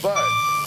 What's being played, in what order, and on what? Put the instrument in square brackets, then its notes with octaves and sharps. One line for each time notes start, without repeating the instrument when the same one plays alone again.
[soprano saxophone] D6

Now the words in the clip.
But